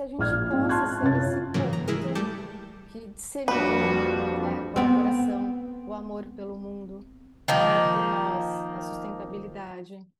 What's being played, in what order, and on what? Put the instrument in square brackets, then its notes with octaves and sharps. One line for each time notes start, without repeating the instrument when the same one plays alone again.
[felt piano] A#1 D5 F6 G#6
G#2 C4 F4
A5 C6 C#6 F#6 G#6
F#2 C3 C#5 A6
F4
[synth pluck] G#2 C#3 E3 F#3 A#3
A#5
E3 G#3 E4 G#4 A#4
G3 A3 A5 D6 G6 C#7
[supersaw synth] F2 F3 G3 [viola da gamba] A#3 D4 F#4 [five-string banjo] B4
[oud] B3 C4
[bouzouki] D#3 F3 A#3